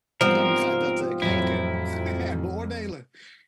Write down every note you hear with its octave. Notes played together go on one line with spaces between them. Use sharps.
G#2 F3 G3 B3 C4 A#4
F2 A2 E3 F#3 E4